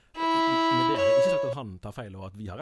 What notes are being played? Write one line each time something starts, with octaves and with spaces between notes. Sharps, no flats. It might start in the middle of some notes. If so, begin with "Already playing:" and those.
E4
C#5